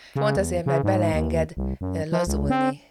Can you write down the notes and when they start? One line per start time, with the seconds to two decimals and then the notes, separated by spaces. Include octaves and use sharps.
0.16 C#3
0.37 E2
0.66 C#3
0.84 G#2
1.14 D#2
1.57 C2
1.81 F#2
2.12 F3
2.27 C#2
2.50 C4